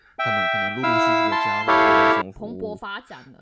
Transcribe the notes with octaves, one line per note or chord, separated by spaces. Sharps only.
E5 G5
E4 F5 E6
A5 C6
E4 G4 A4 C#5 F5